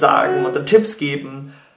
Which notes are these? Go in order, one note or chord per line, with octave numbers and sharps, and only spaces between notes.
C#4
F#4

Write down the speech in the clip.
sagen und dann Tipps geben.